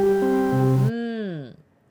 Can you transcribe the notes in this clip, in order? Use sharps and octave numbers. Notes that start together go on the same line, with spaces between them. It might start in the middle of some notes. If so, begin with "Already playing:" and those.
Already playing: G3 G4
C4
C3